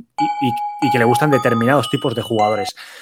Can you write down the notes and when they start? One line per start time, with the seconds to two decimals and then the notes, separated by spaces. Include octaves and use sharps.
0.18 G#5
0.82 G#5
1.33 D#6
1.85 F#7
2.39 F#5